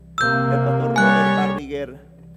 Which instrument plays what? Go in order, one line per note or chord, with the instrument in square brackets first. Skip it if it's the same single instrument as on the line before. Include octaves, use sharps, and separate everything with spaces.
[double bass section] C3 A#3 [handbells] E6 G6
[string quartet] G3 C#5 [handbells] G#5 F#6